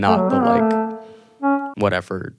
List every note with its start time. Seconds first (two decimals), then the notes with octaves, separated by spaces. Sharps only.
0.08 A3
0.16 F#3
0.30 C4
0.44 A#3
0.58 A3
1.42 C#4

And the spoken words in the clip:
not the like whatever